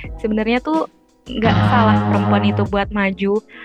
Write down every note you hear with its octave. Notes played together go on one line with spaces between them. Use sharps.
F2 G#2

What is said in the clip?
sebenarnya tuh nggak salah perempuan itu buat maju,